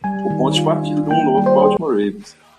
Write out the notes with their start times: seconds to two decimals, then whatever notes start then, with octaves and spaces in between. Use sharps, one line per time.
0.04 G3 G#5
0.30 D#3
0.57 F4
0.84 D4
1.11 A#3 G5
1.38 G3
1.46 C5
1.58 G#4